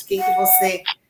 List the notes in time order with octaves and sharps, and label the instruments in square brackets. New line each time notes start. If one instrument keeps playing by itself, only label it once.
[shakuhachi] F#5